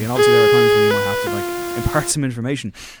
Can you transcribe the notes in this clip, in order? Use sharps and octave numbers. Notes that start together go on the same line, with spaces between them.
G#4
B4
F4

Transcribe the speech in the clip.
Mm. And obviously, there are times when you might have to, like, impart some information.